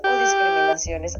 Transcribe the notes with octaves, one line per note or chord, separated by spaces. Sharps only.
G4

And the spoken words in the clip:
o discriminaciones